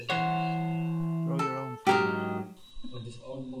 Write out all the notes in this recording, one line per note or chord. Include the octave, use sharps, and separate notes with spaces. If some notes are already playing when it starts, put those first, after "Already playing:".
E3 C5 C#5 F#5
A4
G#2 F#3 G4 A#4 D#5